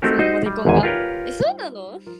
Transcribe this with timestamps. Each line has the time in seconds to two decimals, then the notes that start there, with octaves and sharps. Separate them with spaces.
0.02 A3 C4 D#4 F#4 G4 A#4
0.19 D#4 F#4 C5 D#5
0.46 G3
0.65 G#1 E2 G#2 G#5
0.83 F4 G4 A#4 B4 C#5 G5